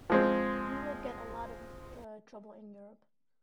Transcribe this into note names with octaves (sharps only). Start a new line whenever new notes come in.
F3 G#3 C4